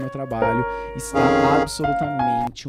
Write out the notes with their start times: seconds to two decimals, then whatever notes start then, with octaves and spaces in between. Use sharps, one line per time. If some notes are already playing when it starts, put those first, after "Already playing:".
Already playing: C#5
0.42 A#4
1.12 F2 D#3 C#4 G#4 F5
1.84 F5
2.03 F5
2.19 G#5